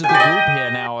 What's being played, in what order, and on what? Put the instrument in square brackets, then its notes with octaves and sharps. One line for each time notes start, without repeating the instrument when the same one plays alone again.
[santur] G#5
G4
D5
D#5